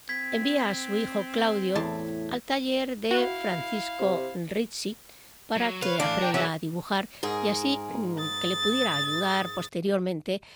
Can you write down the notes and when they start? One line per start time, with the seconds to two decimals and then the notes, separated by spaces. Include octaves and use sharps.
0.09 C4 G#6 B6
1.75 E2 A2 A5 C6
3.11 E4 F#4 F5
4.00 C3
5.56 F#3
5.82 B4 C#5 F5
6.00 E3 A3 D4 F5
6.21 A#4 D5 G5
6.34 F#3 C#4 G#4 E5
7.23 G#2 G#4 A#4 G#5
8.19 D#6 A6